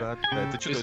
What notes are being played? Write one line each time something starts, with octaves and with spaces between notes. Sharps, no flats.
G#5
C#3 G5